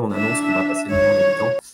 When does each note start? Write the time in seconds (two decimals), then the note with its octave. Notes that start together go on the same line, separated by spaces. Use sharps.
0.13 D4 E5
0.91 C#5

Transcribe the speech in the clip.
On annonce qu'on va passer le million d'habitants.